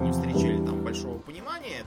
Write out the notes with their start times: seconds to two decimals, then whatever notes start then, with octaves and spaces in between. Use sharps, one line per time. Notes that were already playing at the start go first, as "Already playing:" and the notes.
Already playing: E2 C3 F3 C4
0.33 E2 E3 G3 D4